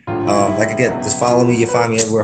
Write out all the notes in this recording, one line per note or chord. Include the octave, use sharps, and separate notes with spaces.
A#1 A2 F#3 F4
E4
E4
C#2 B2 F#3
F4
B4